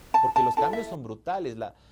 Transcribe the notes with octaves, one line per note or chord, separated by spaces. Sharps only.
A5
A5
E4 A4 A5
E5